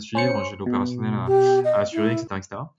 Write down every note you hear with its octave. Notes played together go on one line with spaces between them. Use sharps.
C#4 C5 C#7
B2
G4
D#5
E4